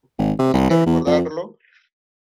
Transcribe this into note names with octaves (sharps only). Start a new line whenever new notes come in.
G#1
C3
C2
E3
E2
F2